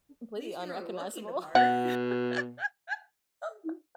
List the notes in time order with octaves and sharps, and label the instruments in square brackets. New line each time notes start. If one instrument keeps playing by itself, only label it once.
[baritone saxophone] B2 [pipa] F#5